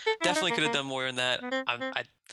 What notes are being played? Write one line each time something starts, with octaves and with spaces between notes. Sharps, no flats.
A4
E4
D4
D#4
A#3
A#3
B3
C4
C4